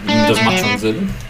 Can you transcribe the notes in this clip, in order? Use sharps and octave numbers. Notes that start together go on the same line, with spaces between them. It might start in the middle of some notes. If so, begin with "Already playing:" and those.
D4
A3
F#3
B3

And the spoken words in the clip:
Das macht schon Sinn.